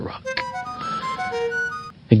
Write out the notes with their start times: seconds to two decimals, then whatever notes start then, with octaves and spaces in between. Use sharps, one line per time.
0.25 C5
0.36 B5
0.53 F#5
0.65 D#6
0.82 E6
1.02 C6
1.18 F#5
1.31 A#4
1.50 F#6
1.71 D#6